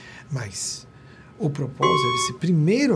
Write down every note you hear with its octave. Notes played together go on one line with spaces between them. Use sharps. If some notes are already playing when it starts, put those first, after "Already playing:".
F#4 G4 C6 C#6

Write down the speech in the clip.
Mas o propósito deve ser primeiro